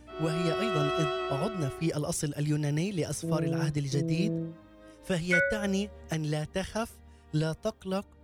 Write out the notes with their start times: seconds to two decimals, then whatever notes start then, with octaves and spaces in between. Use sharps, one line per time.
0.13 F#4 E5
3.23 E3
3.93 E3
5.31 C#5 F#6 B6 C#7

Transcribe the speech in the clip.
وهي أيضا إذ عدنا في الأصل اليوناني لأسفار العهد الجديد فهي تعني أن لا تخف لا تقلق